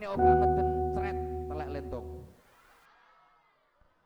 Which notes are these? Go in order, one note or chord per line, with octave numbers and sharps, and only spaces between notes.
D#2 B3 F#4 F#5